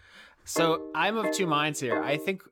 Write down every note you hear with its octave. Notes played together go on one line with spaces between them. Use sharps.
D#4 G4 A#4 D#5
D#4 G4 A#4 D#5
D#4 G4 A#4 D#5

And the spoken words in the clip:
So I'm of two minds here. I think